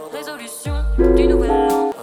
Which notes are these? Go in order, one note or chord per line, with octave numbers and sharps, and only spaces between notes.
C4 F4 F#4 A4 B4 C#5
A4
C#4 D#4 G#4 F5 F#5 A5